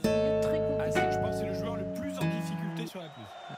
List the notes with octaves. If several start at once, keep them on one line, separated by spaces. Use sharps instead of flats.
G#1 D#2 A3 A4 C#5 D#5
F#2 F#4 F#5
E3